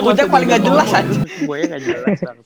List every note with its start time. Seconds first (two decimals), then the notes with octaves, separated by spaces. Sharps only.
0.21 F3 A#3 C#4 E4 D#6
0.78 C3 D#3 G#3 C4 E6